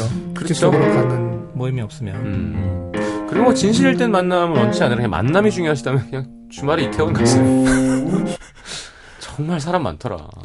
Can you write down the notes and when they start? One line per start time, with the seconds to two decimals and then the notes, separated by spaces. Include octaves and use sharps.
0.11 F3
0.52 C3
0.62 A#2
0.72 D#3
0.82 G#3
0.92 F3
1.32 D#3
1.74 D#3
2.13 C3
2.33 G#2
2.54 F2
2.94 G#2
3.35 C3
3.49 D#3
3.61 D#3
3.75 F3
4.55 G#3
4.69 F3
4.83 G#3
4.96 D#3
5.13 D#3
5.25 C3
5.37 A#2
6.57 F2
6.78 G#2
6.97 G#2
7.07 G#2
7.19 A#2
7.28 C3
8.12 G#3
8.19 F3